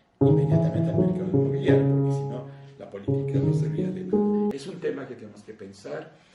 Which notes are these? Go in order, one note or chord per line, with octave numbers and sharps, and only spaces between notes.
C#3
D#3
E3
E3
E3
F#3
C#3
C#3
C#3
C#3
D#3
F#3
G#3